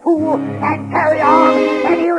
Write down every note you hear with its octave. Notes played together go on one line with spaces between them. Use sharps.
G#2 C#3
C4 D4 D#4 G#4 C5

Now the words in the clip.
fool and carry on. And he